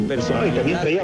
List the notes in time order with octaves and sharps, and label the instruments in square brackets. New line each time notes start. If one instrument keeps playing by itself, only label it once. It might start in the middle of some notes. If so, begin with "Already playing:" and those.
[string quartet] E2 [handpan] A#3 B4 D#5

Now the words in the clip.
persona. No, y también traía